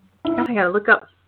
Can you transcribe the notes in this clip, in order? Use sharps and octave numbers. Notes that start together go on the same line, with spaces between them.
E4